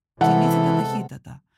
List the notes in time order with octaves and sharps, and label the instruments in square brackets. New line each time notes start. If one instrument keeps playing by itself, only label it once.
[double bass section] C3 G#3 B3 [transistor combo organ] E3 [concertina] A4 [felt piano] F#5